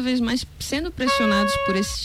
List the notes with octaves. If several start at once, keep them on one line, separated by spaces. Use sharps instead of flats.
C#5